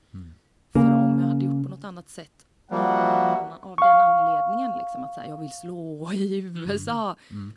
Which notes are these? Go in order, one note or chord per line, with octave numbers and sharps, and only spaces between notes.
C#3 A#3
F3 G3 A#3 F#4 E5 F#5
F5 C#6